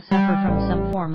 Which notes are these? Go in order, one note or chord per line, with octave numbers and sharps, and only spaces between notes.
G3
A1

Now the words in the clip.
suffer from some form